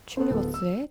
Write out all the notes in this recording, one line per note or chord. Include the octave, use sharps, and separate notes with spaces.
B3 A4 C5
D1 B3 A4
E6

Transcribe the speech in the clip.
춤유버스에